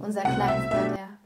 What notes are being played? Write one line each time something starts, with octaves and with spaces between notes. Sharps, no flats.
C2 B2 A3 C4 F#5
E5
B2 A3 D4 G4 E5